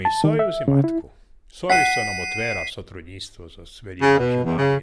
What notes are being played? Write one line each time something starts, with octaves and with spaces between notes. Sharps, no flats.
A5
D#3
E5
C#3
E4
F#5 B6 C7 D#7
C#3
B2
E2
C#3